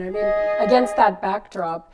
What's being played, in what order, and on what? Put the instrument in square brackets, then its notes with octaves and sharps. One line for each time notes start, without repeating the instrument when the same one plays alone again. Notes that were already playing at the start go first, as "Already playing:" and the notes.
[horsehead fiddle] G#4 D#5